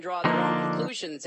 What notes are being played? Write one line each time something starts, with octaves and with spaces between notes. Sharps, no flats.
D3 F3 A#3 D4 D#4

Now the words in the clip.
draw their own conclusions